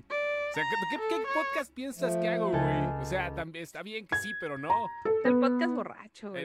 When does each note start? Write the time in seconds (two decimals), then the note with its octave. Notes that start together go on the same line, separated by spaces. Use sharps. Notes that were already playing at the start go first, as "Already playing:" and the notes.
0.10 D5
0.57 A#5
0.99 A4
1.27 C#5
1.98 F3 A3
2.53 C#2 A4 G#5
4.12 G#6
4.70 A#5
5.05 A4
5.25 B3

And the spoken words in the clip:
O sea, ¿qué, podcast piensas que hago, güey? O sea, también está bien que sí, pero no. El podcast borracho, güey.